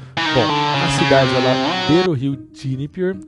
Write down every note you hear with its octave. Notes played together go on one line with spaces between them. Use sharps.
E3
D#3
D3
C#3
C#3
C3
F#3